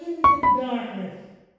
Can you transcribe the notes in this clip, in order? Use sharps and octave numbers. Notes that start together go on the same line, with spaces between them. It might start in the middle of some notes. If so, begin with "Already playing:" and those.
C#6
B5